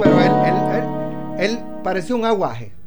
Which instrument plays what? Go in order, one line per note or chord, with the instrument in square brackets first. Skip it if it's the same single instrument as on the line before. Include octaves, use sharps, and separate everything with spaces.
[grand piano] D3 D4 [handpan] F#3 B3 [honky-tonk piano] A3 D#4